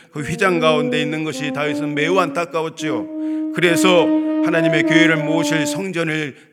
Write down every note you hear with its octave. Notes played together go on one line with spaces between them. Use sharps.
A#3
B3
C4
D4
C#4
D#4
D#4
D#4
D#4
D#4
E4
D#4
D4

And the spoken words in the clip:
그 휘장 가운데 있는 것이 다윗은 매우 안타까웠지요. 그래서 하나님의 교회를 모실 성전을